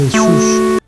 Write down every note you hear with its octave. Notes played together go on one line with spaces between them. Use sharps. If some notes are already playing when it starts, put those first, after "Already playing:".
A3 F#4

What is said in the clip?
de sus